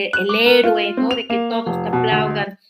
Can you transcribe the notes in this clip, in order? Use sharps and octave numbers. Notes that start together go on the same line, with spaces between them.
F#6
D6
A#4
F4
C4
F7
A#3
F1
B2
D2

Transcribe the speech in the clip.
el, héroe, ¿no? De que todos te aplaudan.